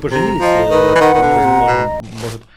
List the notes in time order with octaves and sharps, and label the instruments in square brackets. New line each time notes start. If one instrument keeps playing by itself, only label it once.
[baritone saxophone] C3 [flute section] A#5
[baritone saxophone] F3 [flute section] D#5
[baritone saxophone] D#3 [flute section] B4
[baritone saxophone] E3
[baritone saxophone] D#3 [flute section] F#5
[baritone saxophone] D#3
D3
[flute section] A#5
[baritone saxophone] C#3
C3
[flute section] D#5
[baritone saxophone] B2